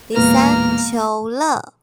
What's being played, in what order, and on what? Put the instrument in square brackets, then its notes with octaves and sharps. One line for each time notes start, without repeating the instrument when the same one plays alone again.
[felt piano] E1 A#2 B4 [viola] A#3 [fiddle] A#5 F6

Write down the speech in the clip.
第三，秋乐。